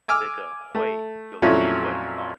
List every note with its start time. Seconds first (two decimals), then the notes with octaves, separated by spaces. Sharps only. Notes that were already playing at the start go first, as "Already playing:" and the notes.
0.08 G#5 D6 E6 F6
0.75 A3
1.42 F2 A#2 F#3 A3 C#4 E4